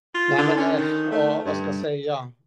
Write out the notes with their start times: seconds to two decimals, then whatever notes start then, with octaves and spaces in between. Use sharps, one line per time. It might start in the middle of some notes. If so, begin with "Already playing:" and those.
0.14 F4
0.38 D3
0.57 C#4
0.73 D#3
1.11 A3
1.46 G2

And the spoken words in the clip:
Nej men, eh, ja vad ska jag säga?